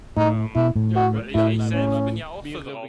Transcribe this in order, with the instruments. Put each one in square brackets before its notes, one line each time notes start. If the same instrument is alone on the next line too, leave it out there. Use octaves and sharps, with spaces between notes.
[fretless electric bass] A2 [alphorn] D#4
[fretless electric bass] B2 [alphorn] E4
[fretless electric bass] A2
[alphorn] F#4
[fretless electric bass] A2 [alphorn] E4
[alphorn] C#4